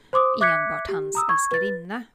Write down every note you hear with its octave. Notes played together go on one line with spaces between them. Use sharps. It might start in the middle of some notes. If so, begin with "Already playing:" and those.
C5 C6 D6 D#6
E5 D6 F#6 G#6 B6 C#7
G4
A#5 D#6 E6
C#6 G#6
B4 A6